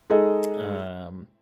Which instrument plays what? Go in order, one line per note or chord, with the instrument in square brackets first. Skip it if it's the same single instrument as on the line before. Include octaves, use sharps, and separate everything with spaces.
[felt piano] G#3 D#4 G#4 A4 D#5